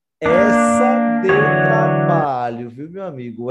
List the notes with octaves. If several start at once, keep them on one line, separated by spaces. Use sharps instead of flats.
A#3 D4
D3 E3 F#3 F#4 C#5